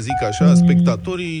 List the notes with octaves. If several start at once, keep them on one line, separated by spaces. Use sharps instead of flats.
F#5
F3